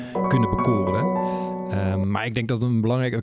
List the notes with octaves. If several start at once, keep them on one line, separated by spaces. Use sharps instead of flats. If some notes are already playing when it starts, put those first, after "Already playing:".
Already playing: B2
F#3 B3 B5
C#6
B5
B2 C#6
B5
F#3 B3
A5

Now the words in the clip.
kunnen bekoren. Um, maar ik denk dat een belangrijke.